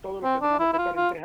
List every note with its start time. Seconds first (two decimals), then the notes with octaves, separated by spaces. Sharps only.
0.24 C4
0.42 D4
0.59 E4
0.73 E4
0.78 F4
0.96 F4